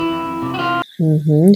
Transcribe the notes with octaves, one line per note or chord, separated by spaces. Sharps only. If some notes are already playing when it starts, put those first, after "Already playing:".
Already playing: E3 E4
F2
F2
C3
F#4
E3 F4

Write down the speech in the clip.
Mhm.